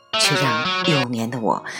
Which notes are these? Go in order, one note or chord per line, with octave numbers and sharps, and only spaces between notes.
A3
G3
F#3
D#3
F#3
F#3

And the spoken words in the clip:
却让幼年的我